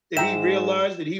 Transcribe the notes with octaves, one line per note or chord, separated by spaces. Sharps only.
G#2 E5 G5 A#5 E7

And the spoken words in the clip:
that he realized that he